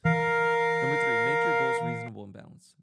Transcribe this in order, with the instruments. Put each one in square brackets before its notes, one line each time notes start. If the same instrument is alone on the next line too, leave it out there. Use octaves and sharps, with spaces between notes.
[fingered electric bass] E3 [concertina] A#4 F5